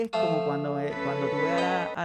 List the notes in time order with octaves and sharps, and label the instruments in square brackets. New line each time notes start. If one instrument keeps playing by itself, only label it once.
[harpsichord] F3 A3 F4
[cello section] C#4 A4 B4
[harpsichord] D#5 G5 A#5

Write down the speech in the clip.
es como cuando, eh, cuando tú ves a, a